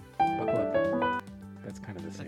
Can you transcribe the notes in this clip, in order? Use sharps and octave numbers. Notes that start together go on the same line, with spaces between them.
E3 G5
A3
E5
D4
E3 C#5
B3
B4